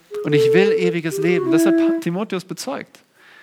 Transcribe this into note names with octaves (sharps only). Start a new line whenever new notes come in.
G#4
A4
G4
G#4
G4
F#4
E4